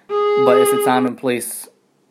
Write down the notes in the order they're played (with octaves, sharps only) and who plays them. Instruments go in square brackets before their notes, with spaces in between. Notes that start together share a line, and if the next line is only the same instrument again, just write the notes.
[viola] G#4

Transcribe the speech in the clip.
but it's a time and place.